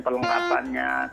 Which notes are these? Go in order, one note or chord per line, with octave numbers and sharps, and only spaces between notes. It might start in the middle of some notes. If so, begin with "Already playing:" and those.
F4